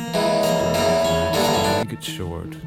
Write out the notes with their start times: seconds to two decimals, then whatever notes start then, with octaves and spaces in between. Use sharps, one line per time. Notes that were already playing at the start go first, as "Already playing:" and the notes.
Already playing: A#3
0.14 C#2 C#3 E3
0.43 A#3
0.74 E2 C#3 E3 A#3
1.05 C#4
1.33 A1 G2 D3 A#3
1.44 A#3
1.54 C#4
1.64 D4